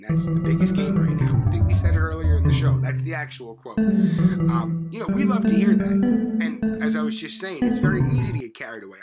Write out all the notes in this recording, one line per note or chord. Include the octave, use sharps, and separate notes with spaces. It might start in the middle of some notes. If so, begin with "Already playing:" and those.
E3
E3
E3
F#3
G3
E3
D3
C3
A2
G2
E2
F#2
E2
E2
D3
C3
A3
G3
F#3
E3
E3
F#3
E3
G3
A3
G3
A3
G3
A3
G3
B3
A3
A3
B3
A3
D3
C3
B2